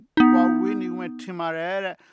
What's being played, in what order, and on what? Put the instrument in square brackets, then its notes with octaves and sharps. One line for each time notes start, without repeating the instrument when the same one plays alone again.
[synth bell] B3 D#4